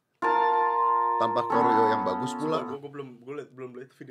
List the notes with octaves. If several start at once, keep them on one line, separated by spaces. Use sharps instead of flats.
F4 A#4 A5
B3 C#4 A4